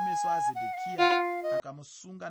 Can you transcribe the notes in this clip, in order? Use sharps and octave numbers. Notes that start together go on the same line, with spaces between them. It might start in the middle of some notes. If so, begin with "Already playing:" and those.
Already playing: G#5
F#5
F5
F#5
F4 F#5
F5
D#5